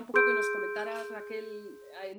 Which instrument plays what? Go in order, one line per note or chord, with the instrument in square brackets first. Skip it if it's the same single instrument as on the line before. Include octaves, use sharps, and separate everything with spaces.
[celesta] G#4 C6 E6 G6 D7